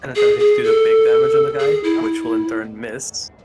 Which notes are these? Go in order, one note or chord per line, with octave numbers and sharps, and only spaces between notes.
G#4
G#4
A4
G#4
E4